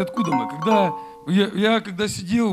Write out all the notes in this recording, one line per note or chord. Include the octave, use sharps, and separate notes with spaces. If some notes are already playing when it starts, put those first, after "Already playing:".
Already playing: C5
C#6
C6
C#4 F#5 A#5
C#6
A#4 A5 C6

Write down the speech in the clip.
откуда мы. Когда я, я когда сидел